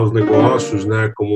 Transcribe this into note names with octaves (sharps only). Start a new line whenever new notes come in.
D#4
F#4
D4
D3
A#3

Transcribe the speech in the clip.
os negócios, né, como